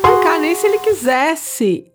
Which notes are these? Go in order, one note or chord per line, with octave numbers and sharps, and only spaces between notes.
F#4 G#4 F#5 C6